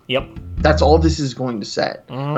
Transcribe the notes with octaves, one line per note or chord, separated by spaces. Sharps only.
E4
F2
D#2 F3